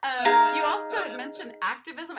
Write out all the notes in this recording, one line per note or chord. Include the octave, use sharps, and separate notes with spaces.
D#4 G#4 F5 A#5